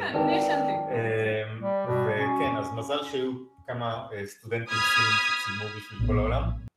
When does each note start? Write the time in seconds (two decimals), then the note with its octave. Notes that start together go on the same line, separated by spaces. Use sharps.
0.14 G#1 A#4 B4 D5 G5
1.59 G3
1.86 B2
2.18 C#4
4.71 B5 D#6 F6 G#6 B6
5.99 A#1 A2 B3